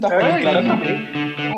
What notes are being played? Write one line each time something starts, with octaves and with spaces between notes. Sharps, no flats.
E3
F#3
A3
D3
D3
D3